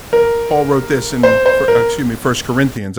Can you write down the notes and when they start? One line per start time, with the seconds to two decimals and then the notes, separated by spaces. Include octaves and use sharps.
0.13 A#4
1.23 C5
1.46 C5
1.68 A#4